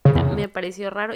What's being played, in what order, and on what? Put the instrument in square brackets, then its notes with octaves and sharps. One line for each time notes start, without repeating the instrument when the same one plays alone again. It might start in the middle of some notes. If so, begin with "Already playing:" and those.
[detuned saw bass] C#3
E2